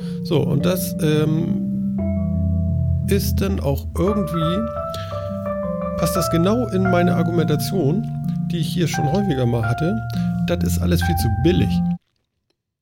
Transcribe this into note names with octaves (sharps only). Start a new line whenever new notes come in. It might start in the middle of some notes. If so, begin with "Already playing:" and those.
Already playing: D3 F3 A#4
A2
A2
F3
E2 D4 D5
G3
G3
C3
G3
G3
G3
G3
F2 E4 E5
E3
F2
E3
C3
E2
G3
E2
A3
A3
D2
D2
C6
D3 D5 D6
A3
E6
E2 D5 D6
A3
E3 E5 E6
G2
G2 D5 D6
G3
D2 D5 D6
F3 C5 C6
D2 D5 D6
D2 D5 D6
A#2 E5 E6
A#2
A3
A#2
A#3 F5 F6
F3
A#3
D3
A#3
D3
A#3
D3
F3
A#3
A2
A2
C3 G5 G6
D2
D2
D2
A#2 F5 F6
A#2
A#2
F3
E3
F2
F2
F2
C2 G5 G6
A3
A3
F3
F3